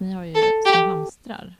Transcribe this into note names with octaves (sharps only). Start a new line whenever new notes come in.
A4
G4